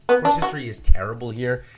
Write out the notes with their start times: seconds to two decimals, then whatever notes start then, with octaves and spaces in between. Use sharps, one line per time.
0.09 B3
0.25 D4
0.42 F#4